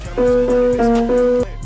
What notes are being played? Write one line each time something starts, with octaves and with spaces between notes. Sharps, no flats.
B3
B3
A#3
B3